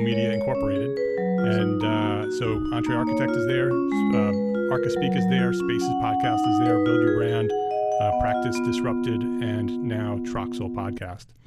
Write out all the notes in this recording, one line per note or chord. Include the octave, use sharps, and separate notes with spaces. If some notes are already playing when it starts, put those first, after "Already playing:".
Already playing: G#3 A#4
C#5
C#5
C#4
G#4
B4
F#3
F4
D#4
A#3
F#4
F#4
D#4
D#4
A#3
C#5
F4
F4
C#4
G#3
B4
B4
F4
A#4
F#3
F#3
F4
C#4
F#5
F#5
D#4
D#4
B4
F4
G#4
G#4
F#5
D#5
F#5
B3
F4
B3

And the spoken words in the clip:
Media Incorporated, awesome. and uh, so Entre Architect is there, uh, is there, Spaces podcast is there, Build Your Brand, uh, Practice Disrupted, and now Troxel podcast.